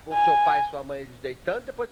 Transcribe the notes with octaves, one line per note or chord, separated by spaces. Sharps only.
G#5